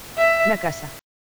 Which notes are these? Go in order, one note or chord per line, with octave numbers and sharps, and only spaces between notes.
E5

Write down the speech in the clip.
la casa.